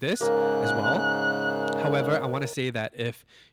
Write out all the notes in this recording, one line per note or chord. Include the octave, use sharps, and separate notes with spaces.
G#2 C#3 A#3 F#6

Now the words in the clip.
this as well. However, I want to say that if